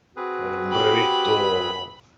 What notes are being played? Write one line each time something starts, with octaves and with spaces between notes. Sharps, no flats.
C4 F#4 G#4 B4
G4 B5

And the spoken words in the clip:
eh, un brevetto